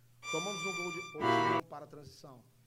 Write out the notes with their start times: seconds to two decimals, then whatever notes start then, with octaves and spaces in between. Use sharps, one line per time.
0.23 D6
1.20 A#2 E4 F#4 G4 F5 B5